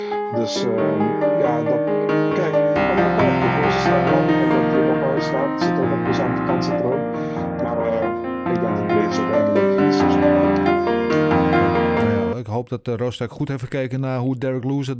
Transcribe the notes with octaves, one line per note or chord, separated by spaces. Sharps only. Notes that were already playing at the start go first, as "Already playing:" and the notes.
Already playing: G#3
G#4
D4
G3
D#3
G#4
D4
D#3
D4
G#3
D#3
D#3
D4
C2
F3
C3
C2
C2
F3
D#3
D#4
A#3
D#3
D#3
D#4
C4
F3
A#2
C2
C4
F3
D4
A#3
D#3
F2
D4
A#3
F4
C4
F3
G#2
F4
C4
D4
G3
D3
F2
D4
G3
F4
A#3
D#3
F2
F4
A#3
A#3